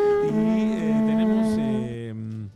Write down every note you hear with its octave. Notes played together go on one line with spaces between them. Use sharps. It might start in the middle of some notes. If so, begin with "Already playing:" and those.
Already playing: G#4
A3
A3